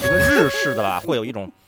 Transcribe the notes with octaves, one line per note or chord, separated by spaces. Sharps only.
C#5